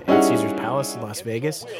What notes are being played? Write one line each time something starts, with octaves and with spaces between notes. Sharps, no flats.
G3 C#4 D#4 E4 G#4 F#5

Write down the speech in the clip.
at Caesar's Palace in Las Vegas.